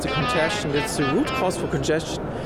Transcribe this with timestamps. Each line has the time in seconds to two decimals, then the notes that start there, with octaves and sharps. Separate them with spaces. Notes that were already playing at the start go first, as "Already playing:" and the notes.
0.08 C4
0.22 B3
0.36 A3
0.50 G#3
0.76 A3
1.01 B3
1.27 C4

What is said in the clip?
the congestion, that's the root cause for congestion